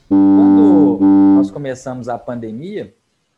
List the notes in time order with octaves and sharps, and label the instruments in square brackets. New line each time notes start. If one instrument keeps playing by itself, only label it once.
[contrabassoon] G2
G2